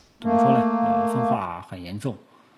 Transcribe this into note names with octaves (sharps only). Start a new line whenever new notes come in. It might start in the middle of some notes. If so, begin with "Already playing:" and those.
A3 A#3